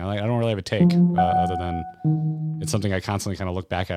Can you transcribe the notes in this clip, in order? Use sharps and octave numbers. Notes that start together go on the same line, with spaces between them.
F3
F#5
D#3